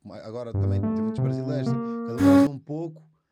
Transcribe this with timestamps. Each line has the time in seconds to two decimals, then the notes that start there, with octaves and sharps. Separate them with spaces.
0.54 G2
0.83 A3
1.18 C3
1.66 A#3
2.19 G2 C#4